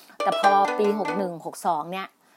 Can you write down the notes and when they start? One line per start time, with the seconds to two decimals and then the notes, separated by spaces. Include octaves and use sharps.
0.20 D5
0.32 E5
0.43 D3 D5 G5
0.64 B3 D4
0.84 D3
1.05 B3 D4